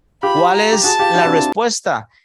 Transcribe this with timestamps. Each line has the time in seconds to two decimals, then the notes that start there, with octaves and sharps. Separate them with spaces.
0.23 F4 G4 B5
0.54 A#5
0.72 G4
0.84 F#4 G#4 A5
0.99 F4 G4
1.15 E4 F#4
1.25 C4 D4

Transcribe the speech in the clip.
¿Cuál es la respuesta?